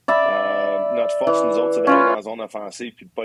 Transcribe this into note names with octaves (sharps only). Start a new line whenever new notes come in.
D5 E5 B5
E3
C#4 F4 B4